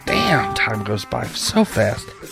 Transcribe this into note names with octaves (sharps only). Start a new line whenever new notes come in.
G4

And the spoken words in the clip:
Damn, time goes by so fast.